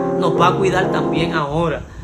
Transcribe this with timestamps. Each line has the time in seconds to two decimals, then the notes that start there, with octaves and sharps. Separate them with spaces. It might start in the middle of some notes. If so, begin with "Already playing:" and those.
Already playing: C#3 F3 C4 G4 C#5
0.36 C#2 C#3 E3 A#3
0.80 E3 G#3 C4 F4 A#4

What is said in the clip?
nos va a cuidar también ahora.